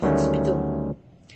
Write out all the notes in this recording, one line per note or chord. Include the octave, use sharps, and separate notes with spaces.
D2 D#3 F#3 G3 A3 C#4